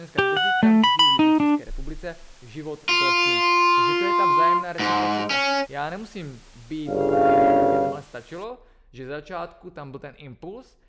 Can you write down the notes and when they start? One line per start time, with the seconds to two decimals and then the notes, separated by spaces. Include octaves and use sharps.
0.18 G4
0.37 F#5
0.63 A3
0.84 B5
0.99 B5
1.19 D#4
1.40 D4
2.89 F4
4.79 G#2
5.30 C#4
6.88 G1 C#3 F5